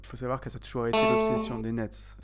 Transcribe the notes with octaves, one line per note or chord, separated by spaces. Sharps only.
A3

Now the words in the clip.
Il faut savoir que ça a toujours été l'obsession des Nets.